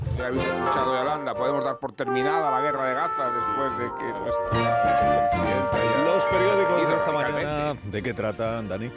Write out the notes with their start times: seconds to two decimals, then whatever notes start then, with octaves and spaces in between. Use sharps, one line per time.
0.24 A3 C4 G4
0.60 A#4 D5
0.97 A#4 D5
1.33 A#4 D5
2.06 G4
2.43 A4
2.79 A4
3.16 C4 F4
3.89 G4 A#4
4.25 A#4 D5
4.62 D5 F5
5.36 A#4 D5
6.08 A3 D#4 G4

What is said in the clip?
Ya habéis escuchado, Yolanda, podemos dar por terminada la guerra de Gaza después de que nuestra Los periódicos de esta mañana, ¿de qué tratan, Dani?